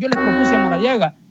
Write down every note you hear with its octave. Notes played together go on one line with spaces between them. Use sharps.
D#2 C4 F#4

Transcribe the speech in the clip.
Yo les propuse a Maradiaga,